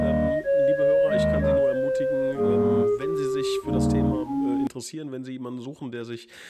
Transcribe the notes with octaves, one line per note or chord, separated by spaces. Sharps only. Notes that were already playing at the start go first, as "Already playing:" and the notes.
Already playing: D#2 D#3 G3 A#3 D#5
C#5
C#5
D#2 D#3 G#3 D#5
C#5
C5
G#2 G3 A#3 G#4
G4
D#2 C#3 G3 A#3 D#4
C#4